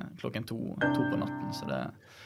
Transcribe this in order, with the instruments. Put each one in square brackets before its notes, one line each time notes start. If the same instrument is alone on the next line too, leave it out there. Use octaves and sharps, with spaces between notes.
[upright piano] C2 C3 D4 G6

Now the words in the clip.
klokken to, to, på natten. Så det,